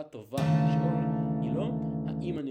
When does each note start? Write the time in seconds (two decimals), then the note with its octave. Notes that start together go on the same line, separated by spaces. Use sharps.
0.38 D#2 C#3 E3 A3 D4 A#4